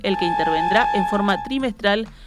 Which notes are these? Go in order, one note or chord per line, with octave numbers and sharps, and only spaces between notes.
G#5 A5